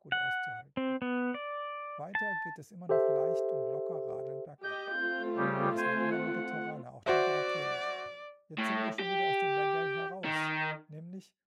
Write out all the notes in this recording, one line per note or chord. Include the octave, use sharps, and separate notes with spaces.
F#5
C4
B3
D5
A5
G4 A4 C5 E5
G4 D#5 G6
A3 C4 F4
C#3 G3 G4
C5 G#5
F#5
F#4 C5 D5 E5
A2
G4
D#3